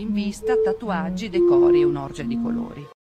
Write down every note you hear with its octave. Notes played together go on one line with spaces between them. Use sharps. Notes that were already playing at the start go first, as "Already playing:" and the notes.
G#3
A4
F#3
F4
A#3